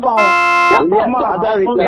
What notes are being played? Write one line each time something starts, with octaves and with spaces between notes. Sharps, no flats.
F4 C6 E6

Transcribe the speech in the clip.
பாவம்.